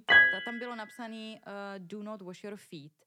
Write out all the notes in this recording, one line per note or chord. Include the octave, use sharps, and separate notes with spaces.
G#6 B6 F#7